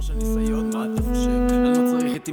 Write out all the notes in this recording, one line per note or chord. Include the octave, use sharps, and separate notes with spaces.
A3
B3